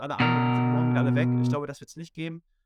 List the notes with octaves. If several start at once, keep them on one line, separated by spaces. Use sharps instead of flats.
B2 A#4